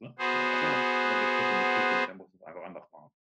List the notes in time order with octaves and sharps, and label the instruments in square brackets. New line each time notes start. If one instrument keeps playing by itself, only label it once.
[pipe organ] B3 F#4 G#4 C5